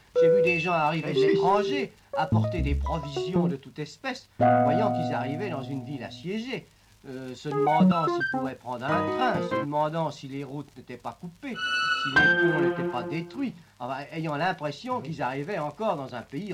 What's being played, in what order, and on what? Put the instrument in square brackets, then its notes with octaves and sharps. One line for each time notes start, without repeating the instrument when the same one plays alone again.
[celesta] B4
E7
G4
[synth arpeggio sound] C#5
A2
D#5
C2
C#2
B5
E5
F#4
F3
[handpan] A#2 B3 D#5 F5 F#5
[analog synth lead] G#4
F#5
F#3
E6
F4
G6
C4
[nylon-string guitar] G2 D#3 [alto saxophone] D#4 [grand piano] B5 D#6
[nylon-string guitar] F#4
F3 A#3 F4
[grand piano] A2 [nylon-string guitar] D#4 [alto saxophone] C5
[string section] E6 F#6
[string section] F3 [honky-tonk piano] G6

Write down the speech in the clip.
J'ai vu des gens arriver Ah, de si, l'étranger, apporter des provisions de toute espèce, croyant qu'ils arrivaient dans une ville assiégée, euh, se demandant s'ils pourraient prendre un train, se demandant si les routes n'étaient pas coupées, si les ponts n'étaient pas détruits, enfin, ayant l'impression qu'ils arrivaient encore dans un pays